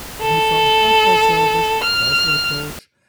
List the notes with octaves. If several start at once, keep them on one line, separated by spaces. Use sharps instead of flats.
A4
F6